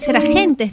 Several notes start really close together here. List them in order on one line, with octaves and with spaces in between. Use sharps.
D5 D4 D#4 C#5 A#3